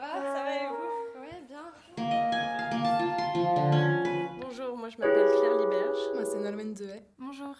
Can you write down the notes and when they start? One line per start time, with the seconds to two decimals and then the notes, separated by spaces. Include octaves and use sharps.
0.14 C#4
0.70 A#4
1.97 A#3
2.11 D#5
2.32 G#5
2.59 F5
2.71 A#3
2.84 A5
2.99 F4
3.18 C6
3.35 F3
3.56 D3
3.72 C#4
4.05 B4
5.02 E4 G4 G#4 B4 C#5